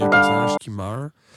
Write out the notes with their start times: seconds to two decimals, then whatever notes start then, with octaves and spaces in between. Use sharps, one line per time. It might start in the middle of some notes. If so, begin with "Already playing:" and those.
Already playing: D3 G3
0.12 F5